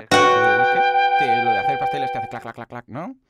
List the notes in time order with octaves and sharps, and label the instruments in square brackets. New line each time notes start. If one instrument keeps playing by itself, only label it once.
[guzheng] F#4 F#5 [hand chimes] B4 [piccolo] G5